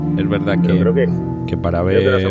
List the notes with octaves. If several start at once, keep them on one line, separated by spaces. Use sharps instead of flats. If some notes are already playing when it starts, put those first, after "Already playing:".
Already playing: D#2 D3 F3
F2 C#3 F3
C2 B2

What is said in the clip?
Es verdad que, creo que, que para ver...